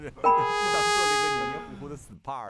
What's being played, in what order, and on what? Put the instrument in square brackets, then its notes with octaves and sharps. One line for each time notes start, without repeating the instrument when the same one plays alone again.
[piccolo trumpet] G#4 [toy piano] A#4 G5 B5